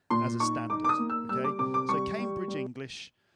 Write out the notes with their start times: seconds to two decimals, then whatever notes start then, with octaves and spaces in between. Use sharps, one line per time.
0.10 A#2 C6
0.40 D#4 C#6
0.70 D#4 D6
0.84 D6
0.89 D#6
0.99 A#3
1.10 E6
1.29 G3 E6
1.44 D6
1.59 C3 D6
1.74 D6
1.89 G3 C#6
2.18 G3
2.48 G3